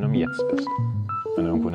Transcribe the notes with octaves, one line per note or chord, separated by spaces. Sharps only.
C#3
B3
F6
B4
C#4
B5
A#2
G#2
E6
A4
E4
A#3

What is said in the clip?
du im Jetzt bist. Wenn du irgendwo in